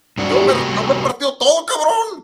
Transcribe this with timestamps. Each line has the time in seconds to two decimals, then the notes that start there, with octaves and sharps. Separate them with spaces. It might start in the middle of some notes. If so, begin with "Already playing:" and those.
0.18 G2 D4 F#4
0.48 C3 A3 F#4 G4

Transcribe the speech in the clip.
Yo, me, yo me he partido todo, cabrón.